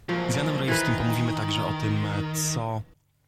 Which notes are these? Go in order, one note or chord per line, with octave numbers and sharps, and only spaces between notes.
F3 F#3 A#3
D#3 E3 B4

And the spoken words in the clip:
z Janem Rojewskim pomówimy także o tym, co